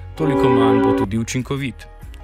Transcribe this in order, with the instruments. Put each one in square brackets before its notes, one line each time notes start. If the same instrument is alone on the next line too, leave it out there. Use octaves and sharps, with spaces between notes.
[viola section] C#4 G4 B4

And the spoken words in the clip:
toliko manj bo tudi učinkovit.